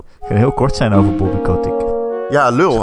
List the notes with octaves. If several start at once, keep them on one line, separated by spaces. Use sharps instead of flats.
G#4 F#5
C5
G3 D4 D#4
A#3 C#4 A#4
C#5
F#4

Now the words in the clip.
kan heel kort zijn over Bobby Kotick. ja, lul.